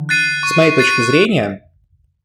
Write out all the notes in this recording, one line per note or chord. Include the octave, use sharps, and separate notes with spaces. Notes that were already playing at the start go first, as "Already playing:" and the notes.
Already playing: D3 E3
F#6 A6 C7 D#7
C#6
F#6 A6 C7 D#7